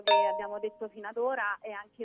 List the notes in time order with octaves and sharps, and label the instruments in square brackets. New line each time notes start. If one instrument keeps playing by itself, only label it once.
[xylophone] D#5 A#5